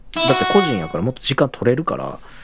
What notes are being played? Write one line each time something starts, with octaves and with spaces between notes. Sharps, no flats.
E4
F#4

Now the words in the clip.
だって個人やからもっと時間取れるから